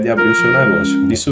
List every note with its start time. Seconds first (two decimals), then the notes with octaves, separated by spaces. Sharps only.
0.16 F4 A#4
0.38 F3
0.59 G#3
0.79 C#4